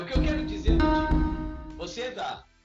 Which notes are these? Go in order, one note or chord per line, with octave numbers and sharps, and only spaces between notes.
D#4
E4
D#4
D#4